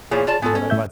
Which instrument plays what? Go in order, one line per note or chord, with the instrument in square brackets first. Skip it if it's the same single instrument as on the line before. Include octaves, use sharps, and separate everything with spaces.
[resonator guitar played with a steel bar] A#2 E3 F3 [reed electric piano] G#4 C#5
[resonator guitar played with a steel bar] F4 D5 A5
[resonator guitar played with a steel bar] B3 F4 F#4 [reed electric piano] A4 G#5
[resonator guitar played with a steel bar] C#4
[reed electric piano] A2 E5 G6